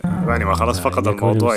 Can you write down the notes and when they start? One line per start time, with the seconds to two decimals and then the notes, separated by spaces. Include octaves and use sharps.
0.04 F3
0.10 G2
0.17 F#3
0.23 D#3
0.29 E2